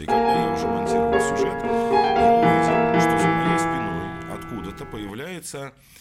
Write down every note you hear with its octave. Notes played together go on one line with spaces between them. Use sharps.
A#3 G#5
A#5
G#5
E3
A#3
A#3
C#3 C#5
C#3
A#3
C#3 G#5
G5
A#3 F5
E3
A#3 E5
E3
E3
E3